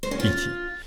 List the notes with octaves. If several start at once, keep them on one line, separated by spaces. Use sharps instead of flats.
C5
C#4
F4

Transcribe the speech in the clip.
议题。